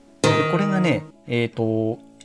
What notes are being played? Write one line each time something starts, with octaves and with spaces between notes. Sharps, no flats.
D#3